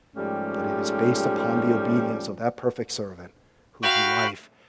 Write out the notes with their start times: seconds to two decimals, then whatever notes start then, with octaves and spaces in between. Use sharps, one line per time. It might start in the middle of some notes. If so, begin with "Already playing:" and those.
0.16 G#2 F3 G3 A3 C#4 G4
3.83 F#4 F5 G5 B5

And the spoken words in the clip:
But it is based upon the obedience of that perfect servant whose life